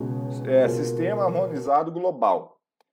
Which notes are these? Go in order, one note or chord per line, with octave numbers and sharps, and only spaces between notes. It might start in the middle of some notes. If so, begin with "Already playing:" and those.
Already playing: C#2 B2 G#3 C#4 G#4
B2 A#3 F4 G#4